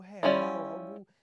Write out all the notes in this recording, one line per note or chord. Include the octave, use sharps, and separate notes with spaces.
G3 C#4 E4 F4